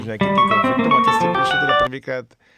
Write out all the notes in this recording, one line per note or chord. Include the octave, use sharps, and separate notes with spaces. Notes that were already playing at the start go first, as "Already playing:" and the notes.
G3
C#6
E5
C4
A#3
C#6
A4
F3
G4
F#5
D5